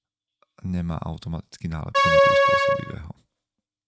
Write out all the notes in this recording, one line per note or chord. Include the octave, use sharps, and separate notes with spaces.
C#5